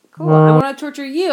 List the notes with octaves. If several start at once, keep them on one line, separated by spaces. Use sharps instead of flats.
D#3